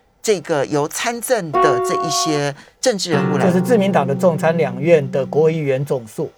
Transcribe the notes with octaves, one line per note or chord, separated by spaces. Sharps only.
F#4 F5
C3 F#3 F4 A4 A#4 E6